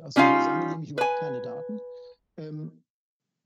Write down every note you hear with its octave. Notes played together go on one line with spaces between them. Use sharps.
G3 C#4 D#4 F4 F5
B4 G#5